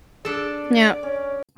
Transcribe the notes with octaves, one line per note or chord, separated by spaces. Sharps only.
D4 G#4 A4 D5
C#4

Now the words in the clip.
Ja,